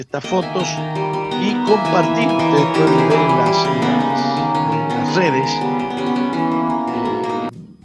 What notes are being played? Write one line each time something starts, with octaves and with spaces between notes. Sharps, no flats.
A#3 D#5 G5
D#3 E5 G#5
D#3 G5 A#5
D#3
G3
G3
B3 G5 A#5
B3
A#3 E5 G#5
E3 E5 G#5
A#3
E3
G#5
E3 D#5 G5
E3 A#4 C#5
E3 D#4 G4
D#4 G4
E3
E4 G#4
G3 E4 G#4
G3
G3
C#3
A#3 B3 D#4
A#3
A#3
D#3
D#3 C#4
D#3
D#3 B3 D#4
G#3
C#3
C#3
G3 B3
G3
B3
G3 C#4
B3
G3 C#4
E3 C#4
A#3
A#3
B2
A#3
A#3
D#4